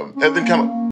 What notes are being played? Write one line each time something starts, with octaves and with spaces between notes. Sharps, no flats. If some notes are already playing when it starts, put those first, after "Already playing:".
C#4
A#3
A#3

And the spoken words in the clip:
Um, and then kind of